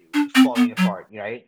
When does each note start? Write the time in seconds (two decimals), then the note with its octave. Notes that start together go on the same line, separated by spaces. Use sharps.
0.14 D4
0.35 C4
0.56 B3
0.77 F#3